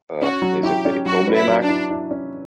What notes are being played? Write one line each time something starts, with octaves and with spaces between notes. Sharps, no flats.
C#4 F#4
F#3
E4 G4
C#4
F#3 F#4
B4
E4
F#3
D4
E4
E4
C#4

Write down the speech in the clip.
nézőtéri problémák.